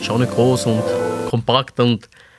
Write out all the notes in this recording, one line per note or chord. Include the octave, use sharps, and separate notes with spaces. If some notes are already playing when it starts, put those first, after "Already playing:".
Already playing: G2 F3 A3 C4 E4
D5
C5
D5
A2 F3 B3 C5
B4
A4
A4